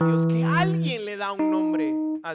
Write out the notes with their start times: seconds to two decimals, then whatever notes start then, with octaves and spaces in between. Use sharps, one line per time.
0.01 E3
1.39 D#4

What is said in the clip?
Dios, que alguien le da un nombre a